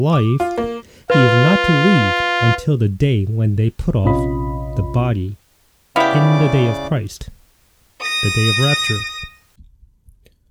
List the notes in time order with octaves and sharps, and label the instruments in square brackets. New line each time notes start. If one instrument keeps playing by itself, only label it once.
[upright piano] D6
F4
A#3
[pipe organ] F4 [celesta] B4
[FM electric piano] A#1 C3 C#4 F4 D#5 B5
[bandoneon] C#3 D5 D6 [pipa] B3 G4 [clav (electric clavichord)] E4 F5
[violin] D#6 A#6